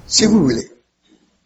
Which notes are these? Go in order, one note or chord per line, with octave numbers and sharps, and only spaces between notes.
F1 D#2 D#3 G3 A#3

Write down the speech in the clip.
si vous voulez.